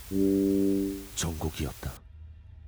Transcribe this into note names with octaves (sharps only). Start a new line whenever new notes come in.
G2